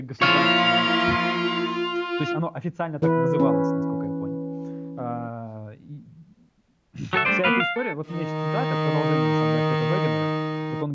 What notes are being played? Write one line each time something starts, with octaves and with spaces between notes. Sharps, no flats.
F3 A#3 E4 F4 C#5 F5
E3 E4 B4
C#4
F#3 F#4 A4 E5
G3 A3 D4 C5 D5
A#3 B3 B4 F5
F5
A4
D#3 D#4